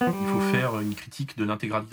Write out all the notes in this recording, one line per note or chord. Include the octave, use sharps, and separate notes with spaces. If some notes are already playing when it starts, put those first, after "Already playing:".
B3
F3
G3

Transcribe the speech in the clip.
il faut faire une critique de l'intégralité.